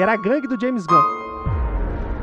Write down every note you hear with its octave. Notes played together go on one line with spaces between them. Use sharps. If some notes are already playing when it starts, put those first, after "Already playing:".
Already playing: C#6 F6
C6 D#6